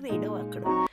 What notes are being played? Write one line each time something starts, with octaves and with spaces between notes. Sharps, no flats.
A#2 G#3 D#4
F#3 C4 D#4 F#4 A#5 C#6